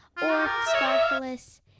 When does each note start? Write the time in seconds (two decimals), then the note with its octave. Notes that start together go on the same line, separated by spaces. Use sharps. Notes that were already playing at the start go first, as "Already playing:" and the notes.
0.17 F4
0.32 G4
0.47 A#4
0.67 E5
0.75 C#5
0.89 E5
1.04 F5